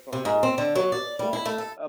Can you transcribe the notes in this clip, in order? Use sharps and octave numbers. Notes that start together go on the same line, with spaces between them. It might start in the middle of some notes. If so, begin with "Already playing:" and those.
C3
G#2
C4
D3
F#3
D5
G3
E4
A3
A4